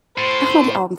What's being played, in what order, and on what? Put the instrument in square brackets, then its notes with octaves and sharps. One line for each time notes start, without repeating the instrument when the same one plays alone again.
[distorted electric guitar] A2 [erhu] C5